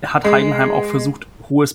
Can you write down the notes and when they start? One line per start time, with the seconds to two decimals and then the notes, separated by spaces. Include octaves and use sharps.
0.24 G#3